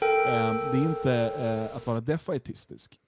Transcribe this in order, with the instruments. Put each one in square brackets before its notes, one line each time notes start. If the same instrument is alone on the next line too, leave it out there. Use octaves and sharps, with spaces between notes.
[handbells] A4 A#4 G5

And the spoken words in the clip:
eh, det är inte eh, att vara defaitistisk.